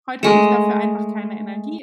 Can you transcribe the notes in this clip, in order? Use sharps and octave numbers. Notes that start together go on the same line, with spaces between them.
G#3 A3